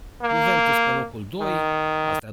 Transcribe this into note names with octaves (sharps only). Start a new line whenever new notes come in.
A#3
D#3